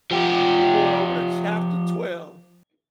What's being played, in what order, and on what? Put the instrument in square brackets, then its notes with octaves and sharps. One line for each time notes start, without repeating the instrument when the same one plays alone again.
[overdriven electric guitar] F3 G4